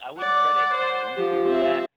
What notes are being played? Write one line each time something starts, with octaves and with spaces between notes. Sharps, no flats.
D5 F#5
C5
F3 G4
C4 E5